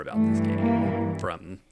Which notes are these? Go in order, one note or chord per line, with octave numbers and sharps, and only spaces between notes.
G2 E3 G3 A3
A#3